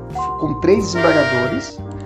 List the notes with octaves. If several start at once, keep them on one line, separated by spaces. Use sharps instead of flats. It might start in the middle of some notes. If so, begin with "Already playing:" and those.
F#5 C6
G4 A#4 E5 F5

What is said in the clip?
com três desembargadores,